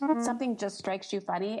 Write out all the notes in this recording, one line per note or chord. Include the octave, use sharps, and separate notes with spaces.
C#4
D#4
A#3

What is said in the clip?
something just strikes you funny.